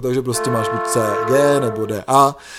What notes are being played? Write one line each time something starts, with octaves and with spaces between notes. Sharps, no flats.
A3 F4 A4